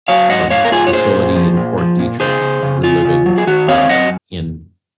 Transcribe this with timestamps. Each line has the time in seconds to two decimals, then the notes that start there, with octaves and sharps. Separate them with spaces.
0.08 F#3 C#5 F5
0.29 G#2 D#5 F#5
0.50 G#2 C#5 F5
0.65 A#4
0.72 G#2 F4 G#4
0.87 C#5
0.93 A#2 G#4 C5
1.15 A#2
1.36 F3
1.57 A#2
1.78 F3
1.99 A#2
2.20 C#3 G#4 C5
2.41 C#3
2.63 C#3
2.83 C#3 F4
3.05 C#3
3.26 F#3
3.38 G#4
3.47 D#3 F#4
3.68 C4 C#5 F5
3.89 F#2 D#5 F#5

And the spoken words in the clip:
um, facility in Fort Detrick. We were living uh, in